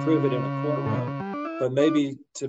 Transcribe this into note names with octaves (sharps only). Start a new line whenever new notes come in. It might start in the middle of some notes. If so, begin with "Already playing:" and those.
Already playing: C#3
A2
B2
C#3
G3
D4
E4
D4